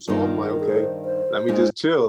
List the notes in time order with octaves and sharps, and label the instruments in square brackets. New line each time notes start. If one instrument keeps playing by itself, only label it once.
[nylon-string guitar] G2 D#3 A#3 D#4 [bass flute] F4
[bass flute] G#4
A#4
G#4
C5
C5
[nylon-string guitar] A#2 G#3 D#4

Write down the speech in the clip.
So I'm like, okay, let me just chill.